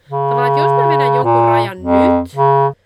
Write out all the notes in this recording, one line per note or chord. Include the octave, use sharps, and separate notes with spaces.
C#3
A#2
F2
C#3